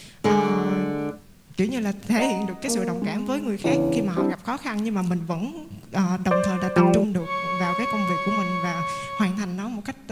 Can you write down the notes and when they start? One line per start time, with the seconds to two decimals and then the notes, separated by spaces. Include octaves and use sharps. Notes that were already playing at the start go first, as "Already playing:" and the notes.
0.24 D3 G#3
2.18 D#5 F#5 A#5
2.68 A#3
3.02 G#3
3.64 E2 C#3 E3 C#4 D4
4.16 G3 C4 D4 E4 G4
6.31 C5 D5 D6
6.76 F3 G3
7.23 C#5 C#6